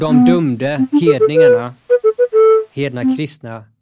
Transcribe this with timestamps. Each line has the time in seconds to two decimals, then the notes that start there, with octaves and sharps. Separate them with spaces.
0.09 B3
0.78 C4
0.92 D4
1.06 A4
1.20 A4
1.34 B4
1.90 B4
2.04 A4
2.19 B4
2.33 A4
3.02 C4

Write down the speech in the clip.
de dömde hedningarna, hedna kristna,